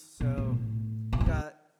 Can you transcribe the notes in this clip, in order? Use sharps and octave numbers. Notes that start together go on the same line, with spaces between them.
B2
A2
C3
B2
C3